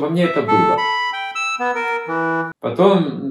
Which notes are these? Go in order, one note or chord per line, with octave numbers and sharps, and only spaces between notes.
E5
A4
B5
G5
E6
B3
A#4
E3